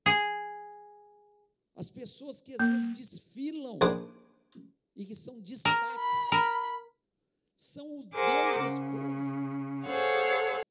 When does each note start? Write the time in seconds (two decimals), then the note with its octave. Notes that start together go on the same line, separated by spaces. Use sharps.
0.06 G#4
2.60 A#3
3.81 A#1 D4 G#4 C5 D6 D#6
5.65 A#4
5.98 B5
6.32 A#4 B5
8.14 G#4 A#4 C5 F#5 D6
8.60 C#3
9.85 G#4 A4 C5 C#5 F5 F#5